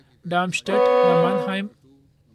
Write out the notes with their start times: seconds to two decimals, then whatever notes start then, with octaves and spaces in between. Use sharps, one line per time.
0.69 B3 C#5